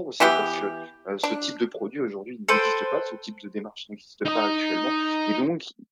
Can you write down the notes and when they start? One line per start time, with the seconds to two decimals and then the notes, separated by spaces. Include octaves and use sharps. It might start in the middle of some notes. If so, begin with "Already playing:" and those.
0.20 E3 B3 E4 G4
1.23 D4
2.48 A4 B4 C5 G5
4.25 D#4 D#5